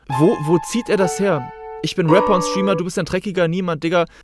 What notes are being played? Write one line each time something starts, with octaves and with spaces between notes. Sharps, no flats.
G#5 A5 C6
A4 F#5
D4 B4 C#5 A#5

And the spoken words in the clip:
Wo, wo zieht er das her? Ich bin Rapper und Streamer, du bist ein dreckiger Niemand, Digga.